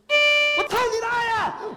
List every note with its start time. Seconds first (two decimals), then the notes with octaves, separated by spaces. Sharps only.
0.10 D5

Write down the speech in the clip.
：“我操你大爷！